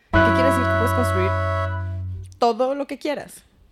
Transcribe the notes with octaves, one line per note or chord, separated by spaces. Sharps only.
F#2 E4 C#5 E5 B5 F#6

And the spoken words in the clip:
¿Qué quiere decir que puedes construir todo lo que quieras,